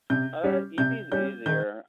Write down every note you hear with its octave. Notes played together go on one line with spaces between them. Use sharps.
C3 G6
G3 C#4
C3 G6
G3 C#4 G6
D#3 G6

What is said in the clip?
Uh, Evie's easier.